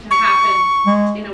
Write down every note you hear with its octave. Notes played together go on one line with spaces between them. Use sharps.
C#6
G#3